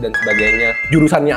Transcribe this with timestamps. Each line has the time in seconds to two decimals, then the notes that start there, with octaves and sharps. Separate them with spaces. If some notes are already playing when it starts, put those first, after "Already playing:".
0.14 G#6
0.22 B6
0.31 C7
0.39 E7
0.47 C7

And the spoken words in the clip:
dan sebagainya, jurusannya